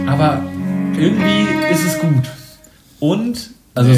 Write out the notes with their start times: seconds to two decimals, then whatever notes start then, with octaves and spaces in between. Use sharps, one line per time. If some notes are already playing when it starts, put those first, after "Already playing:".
Already playing: F#2 F#3 C#4
0.54 F#2 C#3 G#3
1.16 D#4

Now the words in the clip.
Aber irgendwie ist es gut. Und, also Nee.